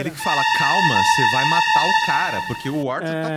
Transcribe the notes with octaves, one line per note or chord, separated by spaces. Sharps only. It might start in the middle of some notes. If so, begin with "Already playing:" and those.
A5 A#5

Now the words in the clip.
Ele que fala, calma, você vai matar o cara, porque o Arthur tá, É.